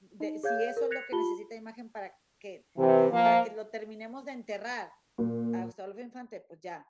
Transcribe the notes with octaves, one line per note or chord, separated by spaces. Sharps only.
D#4 D#5
G#4 C#5 F5 G6 G#6
A#4
F#6 G#6 A#6 B6 C#7 F7
F4 G4 A5 B5 G7
C3 E3
F3 A#3
A#2